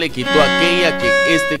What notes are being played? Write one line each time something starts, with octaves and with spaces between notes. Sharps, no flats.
F#3 C#4
C#5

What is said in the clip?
le quitó aquella, que este